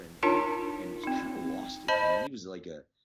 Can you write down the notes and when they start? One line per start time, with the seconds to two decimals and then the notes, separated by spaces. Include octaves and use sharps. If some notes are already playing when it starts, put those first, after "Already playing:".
0.23 D4 D#4 F4 A#4 C#5 A5
1.04 C4 D#4
1.88 C5 D#5 A5 B5